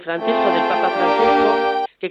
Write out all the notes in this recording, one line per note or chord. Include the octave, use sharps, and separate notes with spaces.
A3 C4 F4 G#4 G5
A#3 D4 G4